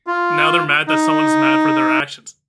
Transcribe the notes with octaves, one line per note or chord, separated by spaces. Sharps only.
F4
D#4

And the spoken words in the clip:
now they're mad that someone is mad for their actions.